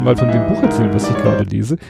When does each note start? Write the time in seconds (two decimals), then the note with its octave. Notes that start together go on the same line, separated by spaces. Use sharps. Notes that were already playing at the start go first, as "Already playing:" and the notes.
Already playing: G#2
0.18 D#5
0.29 E3 G3 E5
0.64 G#2 A#4
1.00 E3 G3 D5
1.15 C#5
1.25 C5